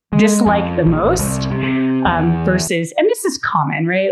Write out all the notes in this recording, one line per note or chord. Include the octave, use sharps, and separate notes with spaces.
G#3
F2
A#1
A1
C2
C3
C3
E2